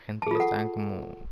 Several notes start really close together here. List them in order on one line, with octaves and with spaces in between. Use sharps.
A5 G#4 F4 A4 F#5